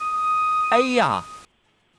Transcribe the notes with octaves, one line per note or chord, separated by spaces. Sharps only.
D#6